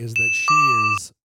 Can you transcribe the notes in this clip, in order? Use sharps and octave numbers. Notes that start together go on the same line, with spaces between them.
E7
D6